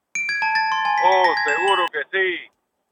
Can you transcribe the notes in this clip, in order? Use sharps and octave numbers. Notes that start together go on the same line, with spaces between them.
D7
G#6
A5
A6
C6
G#5
B6
B6
A#6
G#6
E7
F#7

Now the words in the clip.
Oh, seguro que sí.